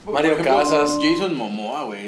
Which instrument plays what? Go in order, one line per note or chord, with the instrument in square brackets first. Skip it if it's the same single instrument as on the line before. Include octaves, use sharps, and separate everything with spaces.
[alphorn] D4 [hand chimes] C6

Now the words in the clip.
Mario Casas. Jason Momoa, güey.